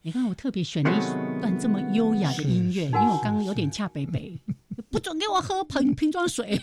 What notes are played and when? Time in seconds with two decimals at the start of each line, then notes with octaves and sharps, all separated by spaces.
0.85 C3 D#3 F#3 G#3 A3 B3
2.93 D#4 F#4 A#4 F#5 G#5 A5